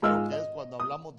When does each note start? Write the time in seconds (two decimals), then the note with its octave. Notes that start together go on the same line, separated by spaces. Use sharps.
0.02 G#2 G#3 F4 D#5 E6 F6
0.32 D#5
0.80 D#6